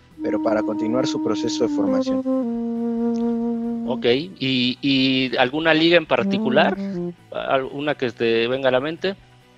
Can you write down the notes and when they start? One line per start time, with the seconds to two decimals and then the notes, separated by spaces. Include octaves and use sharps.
0.18 D#4
1.68 D4
1.87 C4
2.05 C4
2.24 C4
2.43 A#3
6.19 G3
6.38 A3
6.56 G3
6.75 G3
6.94 F3